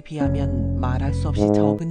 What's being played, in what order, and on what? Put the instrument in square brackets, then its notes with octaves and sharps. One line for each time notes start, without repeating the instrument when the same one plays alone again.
[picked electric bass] F1 C#4
[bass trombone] G#2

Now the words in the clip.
비하면 말할 수 없이 적은